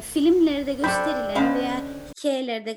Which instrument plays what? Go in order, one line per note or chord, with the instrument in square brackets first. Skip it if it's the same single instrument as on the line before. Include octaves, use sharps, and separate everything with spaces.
[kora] C4 D4 A4 [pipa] B5 [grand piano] G6
[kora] D3 C5 [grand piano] C#4 [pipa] D#5 F5 B5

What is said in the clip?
filmlerde gösterilen veya hikayelerde